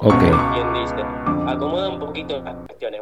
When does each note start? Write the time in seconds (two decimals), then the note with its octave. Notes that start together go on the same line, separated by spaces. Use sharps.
0.10 C#2 B2 C#6
0.33 D6
0.39 C#6
1.26 F2 D3 D6